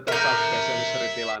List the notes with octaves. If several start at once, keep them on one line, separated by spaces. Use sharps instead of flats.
A#4 E5 A#5 G6